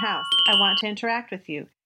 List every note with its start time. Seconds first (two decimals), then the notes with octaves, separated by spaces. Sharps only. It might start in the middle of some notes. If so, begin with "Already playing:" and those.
Already playing: C#6 F6 F#7
0.32 G7
0.39 F#7
0.46 F7
0.53 F#7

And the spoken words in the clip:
house. I want to interact with you,